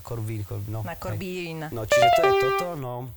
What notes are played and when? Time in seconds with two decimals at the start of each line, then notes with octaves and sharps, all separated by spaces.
1.92 D5
2.02 F5
2.13 E5
2.23 G4